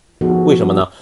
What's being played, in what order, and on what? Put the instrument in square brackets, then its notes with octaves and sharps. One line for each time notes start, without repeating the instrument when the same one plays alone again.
[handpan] F3 B3 D#4 F#4 G#4 A4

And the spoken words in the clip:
为什么呢？